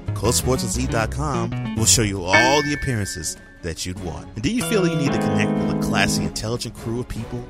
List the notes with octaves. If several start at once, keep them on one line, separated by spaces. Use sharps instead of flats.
G#2
E2
D2
F#3
C2
D3
C2
F3
B2
A3
F#2
F1
G6 A6 C#7
E3 F5
D#3 G#3 A3 B3 C4